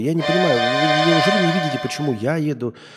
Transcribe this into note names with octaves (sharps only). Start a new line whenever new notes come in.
D5 D#5 F#5 C6 G6 A6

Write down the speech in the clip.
Я не понимаю, вы неужели не видите, почему я еду,